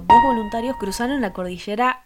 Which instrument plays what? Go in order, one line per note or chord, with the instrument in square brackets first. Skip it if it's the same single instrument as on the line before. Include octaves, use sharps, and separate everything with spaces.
[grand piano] A#5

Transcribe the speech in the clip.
dos voluntarios cruzaron la cordillera